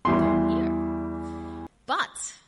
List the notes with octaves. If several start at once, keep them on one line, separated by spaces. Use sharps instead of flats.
E2 E3 G3 C6